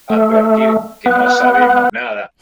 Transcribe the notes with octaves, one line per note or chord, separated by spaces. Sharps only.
A3
B3